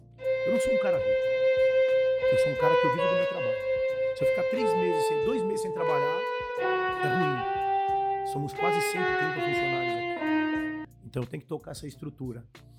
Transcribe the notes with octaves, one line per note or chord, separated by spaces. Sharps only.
C5
C5
C5
B4
C#5
C5
C5
A4
B4
F#4
F#4
G4
G#4
F#4
F4
D#4